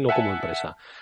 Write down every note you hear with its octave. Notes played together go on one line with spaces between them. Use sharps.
E5 F#5 G#5 A5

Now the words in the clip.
no como empresa.